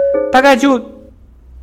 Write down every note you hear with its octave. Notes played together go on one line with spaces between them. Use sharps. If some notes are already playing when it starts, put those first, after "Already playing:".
Already playing: C#5
D#4 G#4 C5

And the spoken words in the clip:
大概就